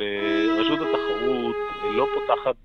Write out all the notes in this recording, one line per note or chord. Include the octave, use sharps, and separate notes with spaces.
E4
G#4
G#4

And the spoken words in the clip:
אה, רשות התחרות אה, לא פותחת